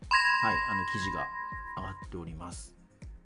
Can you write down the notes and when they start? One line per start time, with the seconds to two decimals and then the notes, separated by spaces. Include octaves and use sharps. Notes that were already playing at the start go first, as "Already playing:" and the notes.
0.11 B5 C6 G#6 A#6